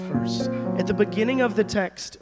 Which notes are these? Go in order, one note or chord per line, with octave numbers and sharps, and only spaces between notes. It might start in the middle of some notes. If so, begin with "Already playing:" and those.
Already playing: F#3
A#2
C4
F#3